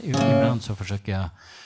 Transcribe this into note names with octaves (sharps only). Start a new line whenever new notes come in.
A2 C#3 A#3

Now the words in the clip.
I, ibland så försöker jag